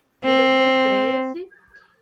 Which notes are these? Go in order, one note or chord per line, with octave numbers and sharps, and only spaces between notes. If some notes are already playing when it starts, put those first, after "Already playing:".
C4